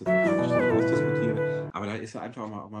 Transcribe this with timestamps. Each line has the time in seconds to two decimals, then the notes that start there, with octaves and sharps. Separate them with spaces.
0.06 F#3 E5
0.23 E3
0.28 D5
0.38 B2
0.49 D5
0.55 B2 B4
0.70 A2 A4
0.80 B4
0.93 D3
1.36 B4